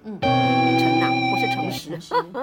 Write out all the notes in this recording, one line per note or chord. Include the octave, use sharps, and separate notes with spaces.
B2 D#3 C4 C#5 G5
E3